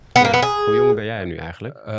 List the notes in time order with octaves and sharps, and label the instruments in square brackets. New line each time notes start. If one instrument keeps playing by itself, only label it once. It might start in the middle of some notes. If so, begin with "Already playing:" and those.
[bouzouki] B3
A#3
B3
G#4